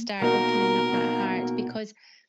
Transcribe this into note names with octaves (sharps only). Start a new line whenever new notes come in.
B2 A#3 D#4 F#4 A#4
B2 A#3 D#4 F#4